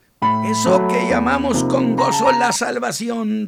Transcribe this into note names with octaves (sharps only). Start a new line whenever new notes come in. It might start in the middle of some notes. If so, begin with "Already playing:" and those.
A2 B5
F#3 A3
E2
C3 F3 A#3 D#4
C#3 A#5
A5
A#5